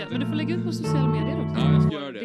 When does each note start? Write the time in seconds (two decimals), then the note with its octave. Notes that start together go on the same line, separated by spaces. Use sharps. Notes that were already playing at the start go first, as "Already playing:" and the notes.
Already playing: A#4
0.12 A#2 F3 A3
0.84 F#2 D#3 F#3 A3 A4
1.19 E4
1.56 F#2 D#3 F#3 A3